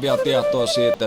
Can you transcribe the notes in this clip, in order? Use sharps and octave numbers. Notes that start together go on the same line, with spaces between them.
D5
C5
A#4
C5
D5
D5
E5
D5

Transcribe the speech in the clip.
vielä tietoa siitä,